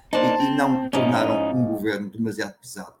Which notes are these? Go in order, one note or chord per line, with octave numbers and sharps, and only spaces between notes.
A#3 D4 D#4 C5 A5
C4
G#2 F3 C#4 D#4 E4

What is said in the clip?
e, e, não tornaram um governo demasiado pesado.